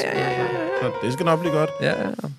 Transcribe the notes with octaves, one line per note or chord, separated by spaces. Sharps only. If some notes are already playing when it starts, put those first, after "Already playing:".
F#4
B4
A#4
C5
C5
B4
C5
A#4
C5
C#5
B4